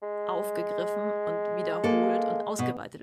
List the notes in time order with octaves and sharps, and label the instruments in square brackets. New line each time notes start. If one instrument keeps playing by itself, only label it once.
[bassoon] G#3
[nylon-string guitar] A#3 A4
B2